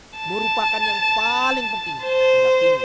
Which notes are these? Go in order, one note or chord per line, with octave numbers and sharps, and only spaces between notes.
A5
C5